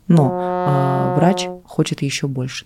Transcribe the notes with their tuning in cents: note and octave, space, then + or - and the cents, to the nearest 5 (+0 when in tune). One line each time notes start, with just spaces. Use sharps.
F#3 -45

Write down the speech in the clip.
Но э, врач хочет еще больше.